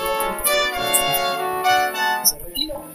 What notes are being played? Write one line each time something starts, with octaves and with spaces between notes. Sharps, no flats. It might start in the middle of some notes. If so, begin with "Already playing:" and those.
Already playing: A4 C#5
G#3 C#4 F4
B3 F#4 B4 D5
A3 D4 F#4 C#5 F5
A3 C#4 F#4
A3 D4 F#4
A3 D4 F#4 D5 F#5
G#3 B3 F#4 F#5 A5